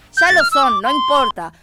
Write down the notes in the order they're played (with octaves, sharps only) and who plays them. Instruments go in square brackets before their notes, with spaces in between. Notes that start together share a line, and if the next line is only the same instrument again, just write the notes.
[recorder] G6
A6
F6
E6
D6
C6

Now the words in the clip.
Ya lo son, no importa.